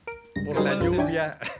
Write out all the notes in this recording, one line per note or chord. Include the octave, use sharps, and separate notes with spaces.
A#4 D7
C#2 G2 A#6
G3 D#4 F#4 G#4 A#4 C5
C2 G2 C#3 F4 B4
D4 C#5 D5 E5 G5 G#5